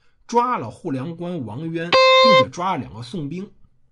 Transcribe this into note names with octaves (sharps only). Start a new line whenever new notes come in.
C5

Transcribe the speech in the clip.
抓了护粮官王渊，并且抓了两个宋兵。